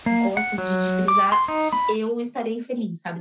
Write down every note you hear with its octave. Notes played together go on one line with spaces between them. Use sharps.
A#3
F#5
F#3
D6
C6
D#4
B5